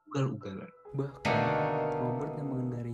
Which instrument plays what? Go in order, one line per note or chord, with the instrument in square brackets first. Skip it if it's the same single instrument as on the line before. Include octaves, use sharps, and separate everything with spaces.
[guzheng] B2 D3 D#3 A3 A#3